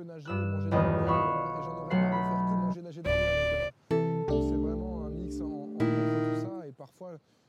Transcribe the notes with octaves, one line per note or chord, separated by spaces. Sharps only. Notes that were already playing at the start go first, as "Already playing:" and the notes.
G2 E6 F#6
D#1 B1 E2 D#5 D#6
F5 F#5 B5 C#6 E6
B1 F#3 A3 F#5 C6 C7
B5
D1 D5
C3 E3 A4
C2 A3 D4 G4
A#2 D#3 E4